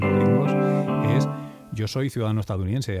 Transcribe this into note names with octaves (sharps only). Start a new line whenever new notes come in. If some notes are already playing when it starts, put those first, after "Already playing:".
D3 G3 B3 C5
D3 G3 C4
D3 A3 C4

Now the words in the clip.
los gringos, es yo soy ciudadano estadounidense